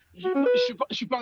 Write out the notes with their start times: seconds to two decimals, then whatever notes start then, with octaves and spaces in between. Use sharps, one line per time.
0.24 F#4
0.35 C#4
0.45 B4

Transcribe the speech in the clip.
Je, non, je suis pas, je suis pas